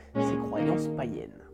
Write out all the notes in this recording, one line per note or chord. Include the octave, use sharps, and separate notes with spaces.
A#2 G#3 C#4
D#3 A#3 D#4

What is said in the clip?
ses croyances païennes.